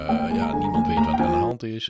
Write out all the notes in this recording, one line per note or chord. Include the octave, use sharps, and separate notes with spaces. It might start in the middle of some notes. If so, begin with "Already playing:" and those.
Already playing: C4
D#2 G5
G#3 G#5
A#5
D3 G#5
A#5
D#2 G#5
D#2 A#5
G5
F3 G#5